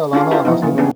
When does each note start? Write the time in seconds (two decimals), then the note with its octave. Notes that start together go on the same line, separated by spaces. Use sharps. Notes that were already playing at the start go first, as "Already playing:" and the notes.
0.13 C#4 D4 F4 G#4
0.31 E4 F4 G4 B4
0.45 E3 F3 B3 D#4
0.62 C#3 E3 A#3
0.78 B3 C#4 D4 G4 G#4